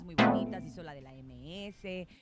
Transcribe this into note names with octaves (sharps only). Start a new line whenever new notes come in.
A#2 G#3 A3 B3 C4